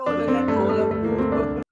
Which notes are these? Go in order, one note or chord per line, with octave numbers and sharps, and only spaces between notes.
F2 D4
F2 C4
G2 A3
G3
G2 A3
G3
D2 A3
A#3
D2
C4
C2 D4